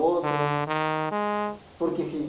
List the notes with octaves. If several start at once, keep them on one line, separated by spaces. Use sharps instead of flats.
D3
D#3
G#3